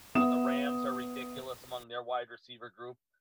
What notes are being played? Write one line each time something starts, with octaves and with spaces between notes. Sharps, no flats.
B3 E5 D#6 E7